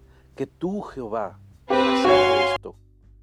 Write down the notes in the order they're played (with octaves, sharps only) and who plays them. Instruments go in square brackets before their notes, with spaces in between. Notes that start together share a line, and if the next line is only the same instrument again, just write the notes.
[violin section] C4 B4 [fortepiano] G4
[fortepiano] F#4 C#5 [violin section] F5 G#5 C6